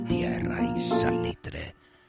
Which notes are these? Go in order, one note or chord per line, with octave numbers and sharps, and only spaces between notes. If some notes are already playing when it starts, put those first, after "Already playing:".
Already playing: A#2 G3 A#3
F3
A#2
F3
A#2 A#3
F3
A#2 F4 A4
F3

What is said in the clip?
tierra y salitre,